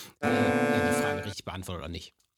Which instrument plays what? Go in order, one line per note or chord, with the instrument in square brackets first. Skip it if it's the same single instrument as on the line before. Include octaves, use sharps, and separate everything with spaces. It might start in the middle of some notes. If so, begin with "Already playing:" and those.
[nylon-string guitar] A#2 B3 C4 [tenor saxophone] D3